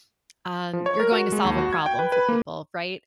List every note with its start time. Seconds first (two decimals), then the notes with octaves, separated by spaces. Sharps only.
0.73 F3
0.86 C#5
1.00 A#4
1.12 F#4
1.32 G#3
1.45 D#2
1.58 F#4
1.73 G#6
1.86 G5
1.99 B4
2.12 B4
2.29 A#3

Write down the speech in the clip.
um you're going to solve a problem for people, right?